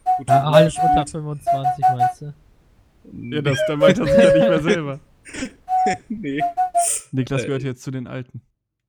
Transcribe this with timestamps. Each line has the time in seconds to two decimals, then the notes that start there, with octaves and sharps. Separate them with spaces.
0.07 F#5
0.29 F5
0.53 D#5
0.77 F#5
1.47 F5
1.64 F#5
1.83 F#5
2.00 F#5
3.58 D#5
3.81 C#5
4.05 C#5
5.69 F#5
6.40 F5
6.57 F#5
6.75 F5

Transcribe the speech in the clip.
Gut, ja, alles gespielt. unter 25, meinst du? Ja, das, dann meint er sich ja nicht mehr selber. nee. Niklas Äh, gehört jetzt zu den Alten.